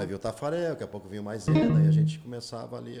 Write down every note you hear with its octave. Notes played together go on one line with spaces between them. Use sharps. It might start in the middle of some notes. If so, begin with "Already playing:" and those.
D#3
D#4
A#3
D#3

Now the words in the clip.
Aí viu o Tafarel, daqui a pouco vinha o Maisena, e a gente começava ali